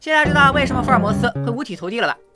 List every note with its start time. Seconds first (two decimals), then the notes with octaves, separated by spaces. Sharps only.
0.25 G1 D#2 E3 F#3
0.52 B1 F2
0.70 G#1 D2 G2
0.90 G2 F3 F#3 G#3
1.08 D2 G2 C#3 G3
1.35 C#3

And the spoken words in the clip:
现在知道为什么福尔摩斯会五体投地了吧？